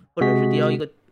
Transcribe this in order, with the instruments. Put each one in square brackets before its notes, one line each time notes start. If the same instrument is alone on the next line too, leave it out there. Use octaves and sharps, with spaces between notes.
[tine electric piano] C3 G#3 F#4 G#4 B6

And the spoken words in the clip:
或者是递交一个